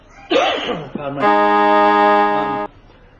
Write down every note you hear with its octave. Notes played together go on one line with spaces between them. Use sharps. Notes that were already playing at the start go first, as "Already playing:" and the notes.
G#3 D#4